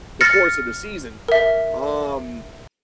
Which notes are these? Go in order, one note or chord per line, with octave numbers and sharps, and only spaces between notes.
F6 A6 A#6 C#7
A#4 E5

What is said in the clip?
the course of the season. Um,